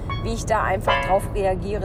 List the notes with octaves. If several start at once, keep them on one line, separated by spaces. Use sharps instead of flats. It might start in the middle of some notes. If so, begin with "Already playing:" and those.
C#6
C#5 D5 F5 A5 B5 C6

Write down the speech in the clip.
wie ich da einfach drauf reagiere.